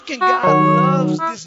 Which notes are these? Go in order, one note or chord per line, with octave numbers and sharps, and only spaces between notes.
F#4
D#3 F#3 C#5
E4